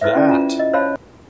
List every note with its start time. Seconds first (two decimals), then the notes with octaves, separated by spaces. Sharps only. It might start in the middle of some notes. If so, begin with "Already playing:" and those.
0.01 E4 B4 C5 E5
0.15 C#4 E4 G#4 D5
0.29 F4 A#5
0.59 D#5
0.73 C5 C#5 F5 A5 B5